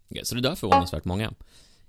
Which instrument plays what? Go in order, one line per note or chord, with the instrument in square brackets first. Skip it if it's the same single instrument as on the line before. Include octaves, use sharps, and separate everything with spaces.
[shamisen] C#4